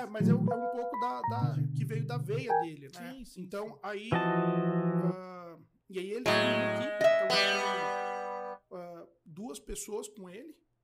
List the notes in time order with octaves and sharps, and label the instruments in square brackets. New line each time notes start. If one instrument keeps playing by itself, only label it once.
[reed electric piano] A#2 D#3 E3 F#3 A3
B4 F5
B5
A2 A#5
B2 D3
A#4 G5 G#5
[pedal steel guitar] E3 F3 F#4 D#5 A5
[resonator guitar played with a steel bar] A2 F#3 [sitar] G#3
[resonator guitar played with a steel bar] D#5 E5
[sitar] G3 B3